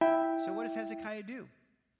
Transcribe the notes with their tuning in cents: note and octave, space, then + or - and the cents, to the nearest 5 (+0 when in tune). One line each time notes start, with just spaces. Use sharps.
E4 +0 E5 -5 G5 +0